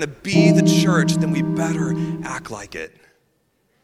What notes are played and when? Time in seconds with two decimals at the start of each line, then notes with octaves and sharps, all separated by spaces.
0.33 E3 F3 G3 D#4 E4 G4